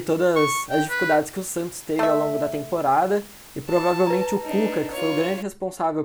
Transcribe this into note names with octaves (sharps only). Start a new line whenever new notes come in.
C#6
G5
B4
A3 E5
A5
B4 A#5
D4 D#4
F4 C#5